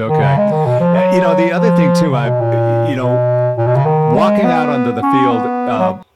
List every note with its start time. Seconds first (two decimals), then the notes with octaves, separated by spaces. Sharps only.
0.08 D#3
0.22 C#3
0.37 G#3
0.51 D#3
0.66 B2
0.80 F3
0.95 F#3
1.53 F3
2.11 C#3
2.26 B2
2.40 A#2
2.99 B2
3.57 A#2
3.66 B2
3.76 C#3
3.85 D#3
4.15 G#3
4.44 B3
5.02 C#4
5.31 B3
5.79 F#3